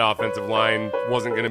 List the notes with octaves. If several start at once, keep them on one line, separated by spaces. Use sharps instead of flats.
B4 C#5
C5 D5
B4 C#5
A4 B4